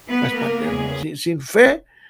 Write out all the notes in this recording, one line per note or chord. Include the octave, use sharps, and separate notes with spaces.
B3 B4
A#3 A#4
E2 C#3 G#3 G#4